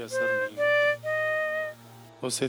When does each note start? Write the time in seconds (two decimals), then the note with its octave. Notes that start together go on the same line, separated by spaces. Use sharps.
0.11 C5
0.57 D5
1.04 D#5